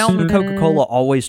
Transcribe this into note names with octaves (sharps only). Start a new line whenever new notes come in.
F#3
E3
G#3
G3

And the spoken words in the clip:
fountain Coca Cola always